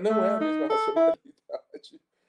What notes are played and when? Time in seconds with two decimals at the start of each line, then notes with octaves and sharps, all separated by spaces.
0.10 A3
0.41 D#4
0.70 A4
0.96 E4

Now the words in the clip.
não é a mesma racionalidade